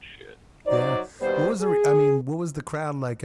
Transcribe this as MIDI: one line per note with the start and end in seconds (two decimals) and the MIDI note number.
0.67 1.00 54
0.67 1.00 63
0.67 1.00 72
0.67 1.00 74
1.21 1.49 39
1.21 1.49 47
1.21 1.49 55
1.21 1.49 59
1.21 1.49 72
1.61 2.16 68